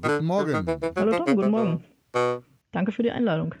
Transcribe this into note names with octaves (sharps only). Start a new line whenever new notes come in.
D#3
D3
D3
D#3
E3
E3
F#3
F3
C#3
C3
B2
B2